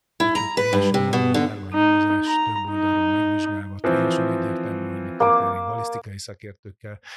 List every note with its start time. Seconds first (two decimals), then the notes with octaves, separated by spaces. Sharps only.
0.20 E4
0.35 A#5
0.57 B4
0.73 G2
0.94 C3
1.13 B2
1.34 D3
1.74 D#4
2.27 A#5
2.71 D#4
3.84 E3 F3 C4
5.20 A#3 D6